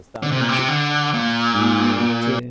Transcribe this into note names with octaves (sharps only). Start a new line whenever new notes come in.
D3
C3
A#2
C3
D3
A#2